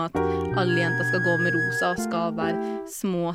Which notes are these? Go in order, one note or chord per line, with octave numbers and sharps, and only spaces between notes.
F2 F3 D4 F#4 G4 A#4 C#6
B2 D4 G6
G#6
A3 F4
E4 G4